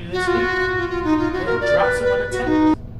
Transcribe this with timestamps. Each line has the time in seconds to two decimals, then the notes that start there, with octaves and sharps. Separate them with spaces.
0.13 F#4
0.27 F4
0.40 F#4
0.76 F4
0.90 F4
1.04 D#4
1.18 F4
1.33 F#4
1.46 A#4
1.61 D5
1.81 B4
2.03 B4
2.32 F#4
2.45 D#4